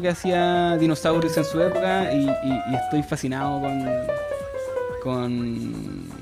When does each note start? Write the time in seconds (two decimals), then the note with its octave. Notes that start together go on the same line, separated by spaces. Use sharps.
0.24 F#5
0.40 E5
0.55 F5
0.69 C5
1.08 C5
1.15 B4
1.37 C#5
1.60 D5
1.75 E5
1.90 F5
2.05 D#5
2.28 E5
2.50 F5
2.74 F#5
3.41 F#5
3.64 F5
3.86 D#5
4.09 D5
4.31 C#5
4.54 C5
4.68 C5
4.76 B4